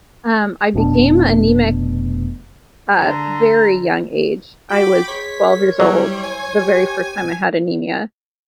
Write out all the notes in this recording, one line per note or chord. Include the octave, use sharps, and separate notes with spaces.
F1 B2 C#4 D4
D3 A#5
F#4 G5 B5 D6
G#4 C#5 B6
A#4
F#3 G3 E4
G#5
G4